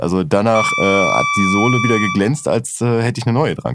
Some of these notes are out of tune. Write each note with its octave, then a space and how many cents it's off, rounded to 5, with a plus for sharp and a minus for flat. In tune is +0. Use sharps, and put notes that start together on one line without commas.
D6 -25